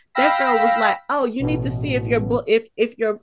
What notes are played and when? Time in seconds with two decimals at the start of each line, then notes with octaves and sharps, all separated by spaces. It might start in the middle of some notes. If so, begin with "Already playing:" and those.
0.15 F5 G5 B5 E6 A#6 B6
1.39 A1 B2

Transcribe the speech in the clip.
that girl was like, "Oh, you need to see if your book if if your